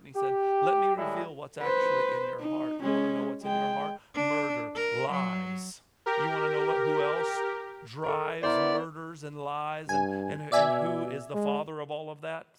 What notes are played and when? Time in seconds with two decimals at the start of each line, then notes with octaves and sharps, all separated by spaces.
0.16 G4
0.97 A2 G3 G#3 E4
1.62 B4 C5
2.40 D#4
2.83 G#3 C#4
3.43 G#3 G5
4.14 D4
4.75 A#4
5.10 F#3
6.06 G4 A#4
8.04 A4 A#4
8.43 B3 E4 A#4 C5 D5
9.89 G2 G#5
10.52 B2 D5 E5 G#5
11.34 G#3